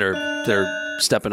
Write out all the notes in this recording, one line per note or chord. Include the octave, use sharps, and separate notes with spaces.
D4 D#5 F#6 F7
D#5 G6 G#6